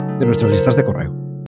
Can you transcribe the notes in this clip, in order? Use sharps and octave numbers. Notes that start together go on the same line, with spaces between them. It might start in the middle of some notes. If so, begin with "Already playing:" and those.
Already playing: C#3 F#3 D#4 A4
A3
F4 A#4
A4
A#4
F3 C5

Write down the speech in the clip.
de nuestras listas de correo.